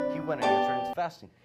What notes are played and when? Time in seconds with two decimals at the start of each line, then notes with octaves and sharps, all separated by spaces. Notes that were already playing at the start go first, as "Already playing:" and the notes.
Already playing: C4 D4 B4 D5
0.42 B3 G4 D5 A5 D6